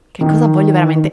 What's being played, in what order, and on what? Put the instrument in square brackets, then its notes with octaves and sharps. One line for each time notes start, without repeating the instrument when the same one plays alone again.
[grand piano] D#3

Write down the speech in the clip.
Che cosa voglio veramente?